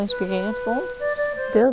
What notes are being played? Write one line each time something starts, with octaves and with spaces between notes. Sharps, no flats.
B4
B4
D5
D5
C5